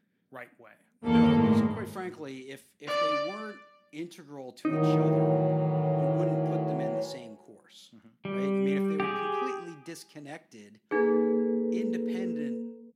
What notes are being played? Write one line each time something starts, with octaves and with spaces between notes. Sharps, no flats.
E2 G2 D#3 A#3 A4
A2 G#3
D5
A2 D#3 E3 F#3 D#4
G3
G4 G#4
A#3 D#4 G#4 A4 B4